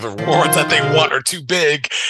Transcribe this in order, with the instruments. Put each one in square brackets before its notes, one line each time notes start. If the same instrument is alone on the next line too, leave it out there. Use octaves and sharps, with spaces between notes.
[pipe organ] D#3 F4 C5 [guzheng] F3
[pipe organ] B2 D3 F5 [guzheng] G#3 A#4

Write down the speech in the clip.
the rewards that they want are too big